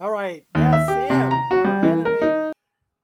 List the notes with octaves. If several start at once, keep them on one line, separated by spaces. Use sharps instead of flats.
D#2
E5
G4
C3
A#5
F#4
G3
E3
A#4
D#4